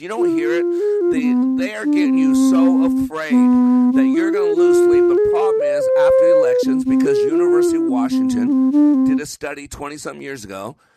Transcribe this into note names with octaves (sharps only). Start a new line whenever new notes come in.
F4
E4
F4
G#4
F4
C4
B3
C4
D4
C4
B3
C4
E4
G#4
F4
G#4
A4
D5
C5
B4
C4
C4
G#4
E4
F4
E4
C4
C4
B3
D4
C4
D4
C4